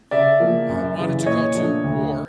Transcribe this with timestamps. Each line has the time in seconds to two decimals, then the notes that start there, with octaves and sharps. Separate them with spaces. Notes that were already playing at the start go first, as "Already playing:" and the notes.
0.11 C#3 D5 E5
0.40 F3 A#3
0.69 F#2
0.98 C#3 E3
1.26 A#2 C#5 D#5
1.55 F3 A3 D4
1.84 D2